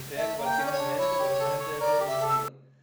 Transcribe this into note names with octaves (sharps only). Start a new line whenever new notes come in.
A3 E5
A#3
G5
C#4
D5
C#5
D4
E4 C#5
G4
A4
C#5
A#4 D5
G4
E5
A4
E6